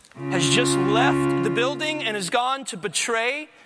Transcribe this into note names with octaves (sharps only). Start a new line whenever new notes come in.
C#3 F4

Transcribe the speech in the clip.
has just left the building and has gone to betray